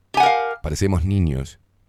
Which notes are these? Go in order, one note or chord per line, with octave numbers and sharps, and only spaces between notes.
G4 A#4 F5 F#5 G#5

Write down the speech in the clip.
Parecemos niños